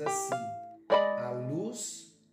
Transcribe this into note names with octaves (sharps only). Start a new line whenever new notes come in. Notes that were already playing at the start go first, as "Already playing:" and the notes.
G4
F5
G#3 G#4 D5 D#5 B5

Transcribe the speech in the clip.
assim: A luz